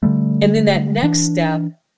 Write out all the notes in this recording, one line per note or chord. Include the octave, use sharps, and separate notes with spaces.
D3 E3 G3 A3
E3 D4